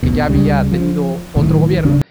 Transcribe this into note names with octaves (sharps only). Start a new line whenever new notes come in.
A1 E2 B2
C#2 C#3 G3
F3
B1 A2 D#3 E3
C#3 C#4 D4